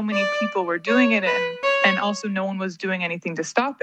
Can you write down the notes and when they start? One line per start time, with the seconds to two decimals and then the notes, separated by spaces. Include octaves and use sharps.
0.13 D5
0.88 C#5
1.26 B4
1.63 C#5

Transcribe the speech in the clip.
many people were doing it and and also no one was doing anything to stop